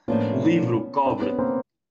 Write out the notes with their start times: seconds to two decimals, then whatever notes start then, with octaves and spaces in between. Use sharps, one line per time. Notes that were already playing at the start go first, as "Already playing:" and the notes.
0.08 A2 F3 A#3 B3 C#4 D4 F4
1.06 C4 D4
1.22 B3 C#4
1.38 A#3 C4